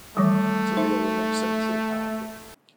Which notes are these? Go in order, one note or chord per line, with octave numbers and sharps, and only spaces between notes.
D#3 E3 G3 A3
D#4 C5 E5